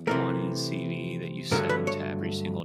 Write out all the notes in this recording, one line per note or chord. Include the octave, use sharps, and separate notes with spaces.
C3 E3 A3 A#4
G2 D3 F#3 A3 A#4
B4
C#5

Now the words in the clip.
one CV that you send to every single